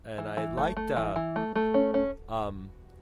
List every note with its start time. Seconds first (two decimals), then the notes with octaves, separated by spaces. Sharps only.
0.18 E3
0.37 E3
0.57 A3
0.77 A3
0.97 E3
1.16 E3
1.36 A3
1.55 A3
1.74 C#4
1.94 C#4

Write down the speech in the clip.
And I liked, uh, um,